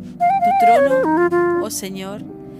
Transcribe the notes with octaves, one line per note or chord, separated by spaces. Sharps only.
F5
G5
F5
G5
F5
C#5
C5
D#4
F4
F4